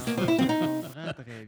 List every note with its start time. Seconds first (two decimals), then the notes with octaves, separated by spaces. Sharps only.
0.07 A#3
0.17 F3
0.28 E4
0.38 C4
0.49 D#4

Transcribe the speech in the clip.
Non, je la comprends très bien.